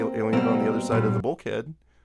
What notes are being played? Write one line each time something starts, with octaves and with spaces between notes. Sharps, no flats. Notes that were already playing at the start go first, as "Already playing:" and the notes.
Already playing: A#3 C4
B2 G3 A#3 C4
A#2 G3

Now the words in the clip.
alien on the other side of the bulkhead,